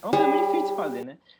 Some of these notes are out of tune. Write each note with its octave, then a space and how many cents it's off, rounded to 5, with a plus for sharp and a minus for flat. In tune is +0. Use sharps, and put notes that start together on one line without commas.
G3 +5 G#4 -35 C#5 +0